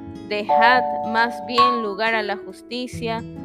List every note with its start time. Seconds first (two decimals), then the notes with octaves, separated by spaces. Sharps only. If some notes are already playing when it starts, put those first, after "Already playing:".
0.49 D5 F#5 A5
1.58 C#6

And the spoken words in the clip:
dejad más bien lugar a la justicia,